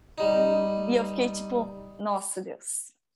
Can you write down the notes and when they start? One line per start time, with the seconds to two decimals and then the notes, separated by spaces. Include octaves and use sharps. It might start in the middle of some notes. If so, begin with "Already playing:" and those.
0.18 G3 D#4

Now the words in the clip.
Uhum. E eu fiquei tipo, nossa Deus,